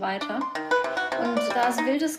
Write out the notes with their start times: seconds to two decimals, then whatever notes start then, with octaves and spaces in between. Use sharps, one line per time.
0.21 D4
0.41 C6
0.55 D#3
0.71 B4
0.84 C3
0.97 F#4
1.12 C3
1.25 F4
1.37 D5
1.50 G3
1.63 F#3
1.78 D#4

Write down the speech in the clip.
weiter. Und da ist wildes